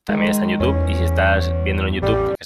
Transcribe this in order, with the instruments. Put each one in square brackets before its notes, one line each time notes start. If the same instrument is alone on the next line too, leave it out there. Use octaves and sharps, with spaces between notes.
[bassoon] D#3 [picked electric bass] G#3
[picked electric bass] E2 [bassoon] C#4
[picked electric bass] A1 [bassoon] G3